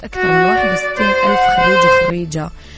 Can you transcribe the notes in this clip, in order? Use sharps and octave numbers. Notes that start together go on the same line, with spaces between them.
F#4
D5
C5
F#5
C5